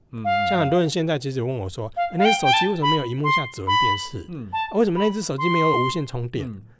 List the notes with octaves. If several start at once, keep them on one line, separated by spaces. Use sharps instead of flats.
F5
F5
F5
G5
G5
A5
B5
C6
B5
A5
B5
C6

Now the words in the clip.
嗯，像很多人现在其实问我说：“欸、那手机为什么没有荧幕下指纹辨识？嗯、啊，为什么那只手机没有无线充电？”嗯、